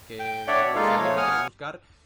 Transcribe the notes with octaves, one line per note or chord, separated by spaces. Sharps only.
G5
D4 C#5 D5 E5 F#5
B2
G#3 A#3 D#4 F4 A4 F5
F3 A3 C#5
F#5 G#5 D#6 F6